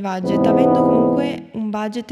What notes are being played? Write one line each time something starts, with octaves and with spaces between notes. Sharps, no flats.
E2 G#2 C3 G#3 B3